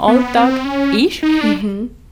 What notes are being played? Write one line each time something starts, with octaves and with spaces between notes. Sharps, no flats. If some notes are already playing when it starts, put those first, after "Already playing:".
B3
C4
C#4
D#4
D4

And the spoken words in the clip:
Alltag ist. Mhm.